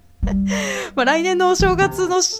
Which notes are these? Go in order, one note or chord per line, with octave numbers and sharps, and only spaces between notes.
G3
E3
C3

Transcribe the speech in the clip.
まあ来年のお正月の